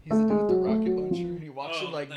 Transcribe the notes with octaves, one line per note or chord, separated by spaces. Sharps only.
A3
G#3
F#3
A3
F#3
F3